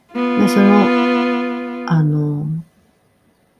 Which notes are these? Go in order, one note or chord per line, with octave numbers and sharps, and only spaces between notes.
B3 F4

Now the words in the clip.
で、その、あの、